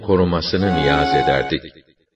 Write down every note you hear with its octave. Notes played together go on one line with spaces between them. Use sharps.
C#4 F4 G#4 F#5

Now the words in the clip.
korumasını niyaz ederdik.